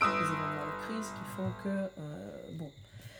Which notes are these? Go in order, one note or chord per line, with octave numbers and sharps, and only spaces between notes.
G1 D#6 E6 D7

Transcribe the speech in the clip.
des événements de crise qui font que, bon,